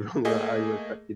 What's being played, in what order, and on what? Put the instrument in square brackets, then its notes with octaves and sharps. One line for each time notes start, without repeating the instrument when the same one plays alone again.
[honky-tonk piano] A3 A#3 G#4 D#5